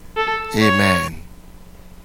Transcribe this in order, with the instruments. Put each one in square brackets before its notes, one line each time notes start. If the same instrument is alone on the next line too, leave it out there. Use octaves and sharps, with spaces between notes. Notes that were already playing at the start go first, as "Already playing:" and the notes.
[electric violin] A4
C#5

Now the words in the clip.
Amen.